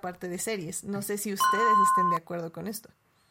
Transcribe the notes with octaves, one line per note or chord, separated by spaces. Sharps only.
C6 F#6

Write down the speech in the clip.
parte de series? No sé si ustedes estén de acuerdo con esto.